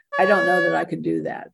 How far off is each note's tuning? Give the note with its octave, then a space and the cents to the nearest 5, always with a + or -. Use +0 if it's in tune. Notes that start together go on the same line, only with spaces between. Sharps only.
C#5 +35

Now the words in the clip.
I don't know that I could do that.